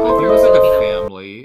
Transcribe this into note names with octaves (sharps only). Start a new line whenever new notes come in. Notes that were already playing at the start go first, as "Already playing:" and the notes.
Already playing: E4 A4
C5
E5
D#5